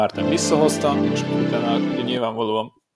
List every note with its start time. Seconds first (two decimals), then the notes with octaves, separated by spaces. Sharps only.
0.11 G2 E3 A3 D4 C5
0.56 G4
1.00 C3 E3 G3 D4 A4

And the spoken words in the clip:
Martin visszahozta, és akkor utána ugye nyilvánvalóan